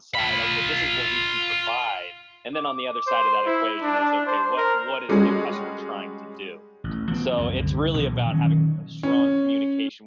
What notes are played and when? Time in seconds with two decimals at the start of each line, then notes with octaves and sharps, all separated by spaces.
0.15 F4 B5
2.54 D6
3.07 C5
3.46 E4
3.82 D4
4.27 C5
4.57 A#4
5.09 G3 G#3 C#4 F#4 G#4
6.84 A1
7.11 F3 B3 C4
7.37 C#2 F#2 C#3 C4
7.57 C2 D3
7.98 A#2 E3 F#3 A#3
8.27 D#3 F#3 C#4
9.03 C#4